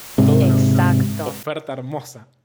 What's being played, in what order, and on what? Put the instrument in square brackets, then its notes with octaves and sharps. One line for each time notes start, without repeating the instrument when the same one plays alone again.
[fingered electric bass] G#2 C3